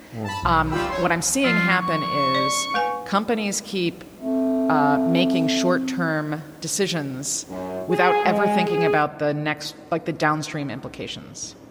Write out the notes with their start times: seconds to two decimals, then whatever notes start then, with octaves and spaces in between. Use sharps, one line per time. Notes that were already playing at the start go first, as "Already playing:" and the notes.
0.24 A5 B5
0.42 B1
0.71 G3 F4 G4 G5 B5 E6
0.89 C5 C#5
1.44 F3 F4
1.80 C#6
2.35 D5
2.74 A3 B4 G#5
4.20 A3 C4
7.48 F#2
7.89 G#4
8.24 G#3
8.66 G#4